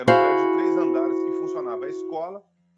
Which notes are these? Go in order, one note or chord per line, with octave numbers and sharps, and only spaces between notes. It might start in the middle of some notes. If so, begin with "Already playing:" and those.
E4 F#4 G#4 C5 F5